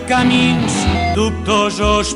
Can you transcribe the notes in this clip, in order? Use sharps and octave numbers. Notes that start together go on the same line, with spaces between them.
E2 C3 G3
E3
B2 D3 E3
G3 D4 G4 F#5
F5